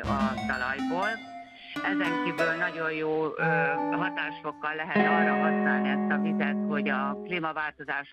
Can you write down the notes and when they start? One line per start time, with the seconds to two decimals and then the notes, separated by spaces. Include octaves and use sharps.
0.04 C#2 A2 G#3
0.19 G#3 A3
0.38 F#5
0.53 F#6
0.79 C4
1.02 F5
1.76 D4
2.04 B3 B4
2.38 A4 C#5 D#5 E5
3.41 E3
3.76 D4
4.96 G#3 F#4